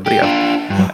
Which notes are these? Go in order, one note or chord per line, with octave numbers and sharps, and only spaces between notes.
G4
D4 F4
G2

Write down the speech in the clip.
brev.